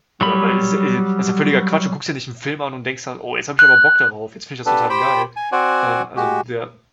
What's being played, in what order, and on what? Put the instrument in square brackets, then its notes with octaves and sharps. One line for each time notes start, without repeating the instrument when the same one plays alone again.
[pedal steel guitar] F#3 G3 B5
[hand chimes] F#6
[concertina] B3 D4 G4 A4 B4
G4 C5 G5 B5
G#5
C4 F#4 C5 D5 F#5 G#5
G#3 F#4 G4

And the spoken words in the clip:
Oder, weil äh, das ist ja völliger Quatsch. Du guckst ja nicht einen Film an und denkst dann, oh, jetzt habe ich aber Bock darauf, jetzt finde ich das total geil. Sondern, also, der,